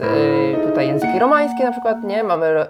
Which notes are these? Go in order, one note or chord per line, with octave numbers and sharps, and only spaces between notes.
A2 E4 A#4 C5 B5
D#4 E4 G#4 A4 D#5 E5
A#3 F#5 C#7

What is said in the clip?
y, tutaj języki romańskie, na przykład, nie? Mamy